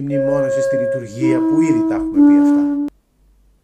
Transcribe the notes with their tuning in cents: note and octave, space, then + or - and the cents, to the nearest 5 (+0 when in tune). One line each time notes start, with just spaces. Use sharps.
C#5 -35
E4 -35
D4 -25